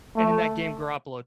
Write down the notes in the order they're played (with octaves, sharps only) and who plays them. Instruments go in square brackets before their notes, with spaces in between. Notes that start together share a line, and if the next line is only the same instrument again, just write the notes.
[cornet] A3